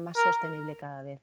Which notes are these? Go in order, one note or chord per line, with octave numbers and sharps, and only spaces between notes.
A#4